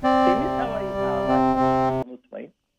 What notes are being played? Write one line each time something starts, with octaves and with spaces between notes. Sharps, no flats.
C4 D5
C3
G3
C3
C4
C3